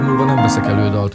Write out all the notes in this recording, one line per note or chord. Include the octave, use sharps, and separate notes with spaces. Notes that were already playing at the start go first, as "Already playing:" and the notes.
Already playing: C3 D#3 A#3
C6
A#5
G#5
C3 D#3 A#3 F5
D#5